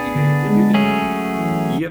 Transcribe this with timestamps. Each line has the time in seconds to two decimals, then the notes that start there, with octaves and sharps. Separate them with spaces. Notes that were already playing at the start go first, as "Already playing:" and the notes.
Already playing: B3 D4 G#4
0.13 D3
0.44 G#3
0.74 F#3 A3 C#4 G#4
1.36 E3